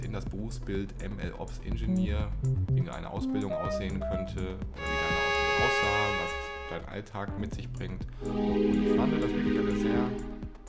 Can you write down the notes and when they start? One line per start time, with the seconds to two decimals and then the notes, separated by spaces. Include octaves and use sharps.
1.67 G#1
1.88 F#3
2.06 D2
2.21 G1
2.43 C3
2.56 F#2
2.69 C3
3.20 C4
3.50 D#5
3.88 D3
4.00 E5
4.27 G#1
4.81 G#4 C#5
8.17 G#3 B3 D#4 G4 G#4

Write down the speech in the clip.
in das Berufsbild MLOps Engineer, wie eine Ausbildung aussehen könnte oder wie deine Ausbildung aussah, was dein Alltag mit sich bringt. Und ich fand das wirklich eine sehr